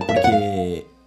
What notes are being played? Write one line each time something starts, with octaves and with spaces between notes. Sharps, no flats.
A5
E5
C#5
F#5
F5